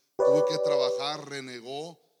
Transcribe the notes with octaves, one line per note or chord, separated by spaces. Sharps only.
G4 B4 C#5 D5